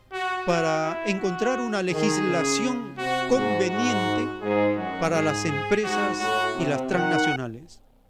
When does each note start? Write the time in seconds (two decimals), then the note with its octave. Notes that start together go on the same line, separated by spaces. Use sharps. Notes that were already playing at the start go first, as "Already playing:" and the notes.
0.12 F#4
0.48 F#4
0.83 E4
1.19 F#4
1.90 D#3 G#4
2.26 C#3
2.97 C3 F#4
3.33 G#2 F#4
3.69 G#2 F#4
4.41 G#2 G#4
4.77 F#2 F#4
5.12 G#2 G#4
5.48 G#4
5.84 G#2 F#4
6.20 A2 F#4
6.55 C3
6.91 D#3 F#5